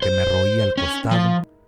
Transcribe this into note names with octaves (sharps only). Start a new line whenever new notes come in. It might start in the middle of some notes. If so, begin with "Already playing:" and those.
C5
C#4
F3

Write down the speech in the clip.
que me roía al costado,